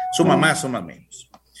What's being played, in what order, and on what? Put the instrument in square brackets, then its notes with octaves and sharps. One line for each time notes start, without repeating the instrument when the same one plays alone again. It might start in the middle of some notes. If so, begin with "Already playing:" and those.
Already playing: [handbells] F#5
[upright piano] F#3 C#4 E4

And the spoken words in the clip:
Suma más, suma menos.